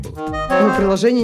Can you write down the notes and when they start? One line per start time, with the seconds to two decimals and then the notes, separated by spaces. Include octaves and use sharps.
0.16 D#3
0.33 D#5
0.49 F#3 C4 C#5
0.67 C5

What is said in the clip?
было. Ну, приложений